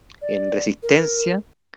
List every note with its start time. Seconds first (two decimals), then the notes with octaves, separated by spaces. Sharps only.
0.21 D5
0.83 A#4